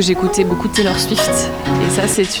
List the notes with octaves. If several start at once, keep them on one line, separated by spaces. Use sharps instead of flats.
F#4
G#4
A4
E2 B4
C#3 F#3 C#4
D#5
E2 C#5
C#3 F#3 C#4